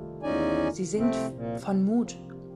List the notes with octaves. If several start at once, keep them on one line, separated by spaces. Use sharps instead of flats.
E2 C#4 D#4 D5 G#5
A3 C4
A#2